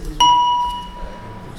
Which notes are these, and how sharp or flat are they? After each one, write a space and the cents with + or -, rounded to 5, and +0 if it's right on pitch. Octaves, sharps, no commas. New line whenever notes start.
B5 -25